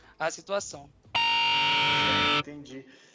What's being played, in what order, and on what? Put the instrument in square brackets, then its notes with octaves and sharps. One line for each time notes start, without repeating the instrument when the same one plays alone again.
[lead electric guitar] D3 A#5